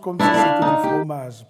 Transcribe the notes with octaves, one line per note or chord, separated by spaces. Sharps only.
D4 E4 C#5 E5
D4 E5 F5
D#4
G4